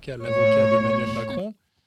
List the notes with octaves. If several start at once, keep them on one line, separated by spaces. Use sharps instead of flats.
A2 C#5